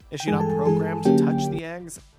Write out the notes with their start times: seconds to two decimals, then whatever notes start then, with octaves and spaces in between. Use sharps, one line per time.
0.20 G5
0.28 G2 E3 G#3 G#4 G#5
0.40 A4 A5
0.66 G2 E3 G#3 G#4 G#5
1.05 D3 F#3 A#3 C#4 G4 G5